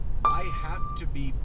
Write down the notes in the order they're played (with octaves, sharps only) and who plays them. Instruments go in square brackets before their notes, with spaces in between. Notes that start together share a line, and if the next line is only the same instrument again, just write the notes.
[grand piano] D6